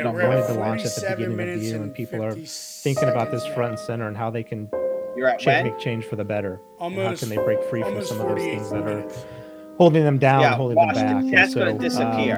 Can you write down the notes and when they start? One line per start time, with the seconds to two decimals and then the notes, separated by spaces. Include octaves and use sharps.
0.23 C5
0.31 D#5
2.96 D#5
4.73 C5
5.61 A4
7.37 C5
7.81 B4
8.21 G4
8.26 A4
8.70 D#4
10.91 C4
11.79 B3
12.18 A3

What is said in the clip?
I don't we're wanted to launch at the beginning of the year when and people are thinking about this seconds front and center and how they can You're at cha- when? make change for the better. and how Almost can they break free from some of those things that are holding them down, Yeah, holding them watch, the back. And chat's gonna so, disappear.